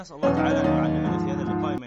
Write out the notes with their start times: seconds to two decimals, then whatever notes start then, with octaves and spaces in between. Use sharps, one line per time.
0.23 E2 B2 F#3 C#4
0.37 D#4
0.50 C#4
0.64 D#2 D#3 F#3 D#4
1.05 G#2 F3
1.47 G#2 F3